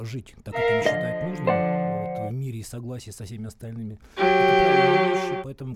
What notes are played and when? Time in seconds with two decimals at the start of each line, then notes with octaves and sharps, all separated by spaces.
0.53 A#4 E5 F5
0.86 D3 F3 D#5
1.47 C5 D5 F#5
4.17 F#3 G4